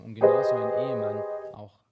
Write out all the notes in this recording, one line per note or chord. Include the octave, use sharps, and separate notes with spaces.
G4 G#4 B4 C5 D#5